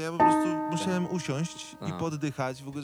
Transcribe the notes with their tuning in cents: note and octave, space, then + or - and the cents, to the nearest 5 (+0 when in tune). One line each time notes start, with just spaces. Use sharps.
D#4 -5 A5 +15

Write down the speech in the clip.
ja po prostu musiałem usiąść i poddychać, w ogóle